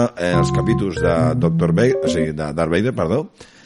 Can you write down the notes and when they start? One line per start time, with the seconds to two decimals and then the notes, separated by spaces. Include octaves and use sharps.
0.33 D2 C#3 F#3 F4 F#5 C6
0.96 C#2 B2 A#4 G6
1.17 B2 B3
1.43 E3
1.90 G4 C#5
2.07 B3 C5 D5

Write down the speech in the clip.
eh, els capítols de Dr. Vader, o sigui, de Darth Vader, perdó,